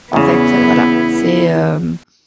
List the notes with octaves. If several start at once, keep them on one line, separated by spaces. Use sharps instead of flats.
E2 C#3 B3 E4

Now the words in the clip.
En fait, voilà, c'est